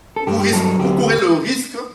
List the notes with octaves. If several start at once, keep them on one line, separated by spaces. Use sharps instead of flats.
A4
G2 G4
G4
F#3 A4
A4
D2 G4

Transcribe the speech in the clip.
vous, courez le risque